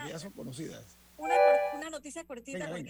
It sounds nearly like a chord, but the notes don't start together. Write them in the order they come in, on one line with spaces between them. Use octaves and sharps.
G5 B4 G#5 D5